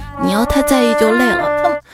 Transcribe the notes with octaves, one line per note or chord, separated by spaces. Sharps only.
C#4
D4
F4
D4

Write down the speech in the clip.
你要太在意就累了。他